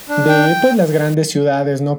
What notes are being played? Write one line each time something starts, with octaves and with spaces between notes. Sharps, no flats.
D4
G5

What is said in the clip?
de pues las grandes ciudades, ¿no?